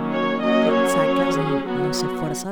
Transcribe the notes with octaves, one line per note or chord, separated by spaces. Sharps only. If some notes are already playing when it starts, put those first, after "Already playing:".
Already playing: D#3 F#3 A#3 C#4
C#5
F#3 A#3 C#4 D#5
C#5
F#3 C#4
G#4
F#3 B3 F#4
F#4